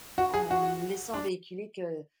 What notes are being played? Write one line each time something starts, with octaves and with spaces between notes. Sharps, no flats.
F#4
G#4
F#4
D4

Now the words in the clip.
en laissant véhiculer que,